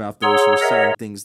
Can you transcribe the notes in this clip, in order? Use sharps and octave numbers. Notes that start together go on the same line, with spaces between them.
G#4 C#5 F#5 A#5 C6 E6
A#4 C#5 D#5 E5 F#5 A#5